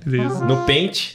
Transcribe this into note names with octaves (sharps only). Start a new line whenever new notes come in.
G#3
C#4
G4
F#3
F4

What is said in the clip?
Beleza. No Paint.